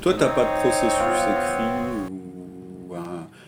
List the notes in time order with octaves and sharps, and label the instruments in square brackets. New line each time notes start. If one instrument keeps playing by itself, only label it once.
[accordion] C4 [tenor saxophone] D#4 [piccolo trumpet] C#5
[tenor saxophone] B3 [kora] F4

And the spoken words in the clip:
Toi, t'as pas de processus écrit ou un,